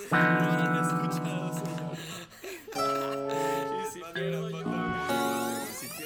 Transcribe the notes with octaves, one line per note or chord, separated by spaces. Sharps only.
D3 E3 F3 B3 D4 D#4
C#3 E5 G5
A4
E3 G4 C5
A#1 F#4
A#2 C#4